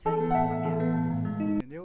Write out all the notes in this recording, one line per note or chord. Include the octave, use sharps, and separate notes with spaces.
E3 A4
B3
F#5
A2 E5
A2
E3 A4
B3
A2
A2
G#3
D#4